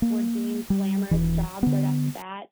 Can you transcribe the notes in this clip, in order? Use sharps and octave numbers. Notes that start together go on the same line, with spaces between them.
A#3
G3
D#1 E3
D3 B3